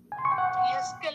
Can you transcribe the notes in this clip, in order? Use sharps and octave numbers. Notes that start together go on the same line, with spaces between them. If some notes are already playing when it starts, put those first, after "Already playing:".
G#5
C6
C#6
G5
F#5